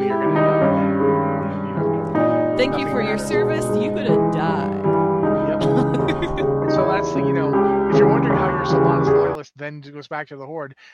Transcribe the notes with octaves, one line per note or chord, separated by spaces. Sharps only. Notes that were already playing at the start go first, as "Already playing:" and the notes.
Already playing: G#2 G4
E4
D#3 G3
D#4
G2 C#4
D#3 G#3
G2
E3 G#3
A#2 D#4
G3
C#2
B2 G#3
G#2
E3 G#3
G2
E3 G3
C#2 D#4
C#3 E3
D#2
C#3 G3
D#4
E2 E4
C#3 G#3
C#2 G4
C#3 E3 G#3
D#2
C#3 E3 G3
E2 G#4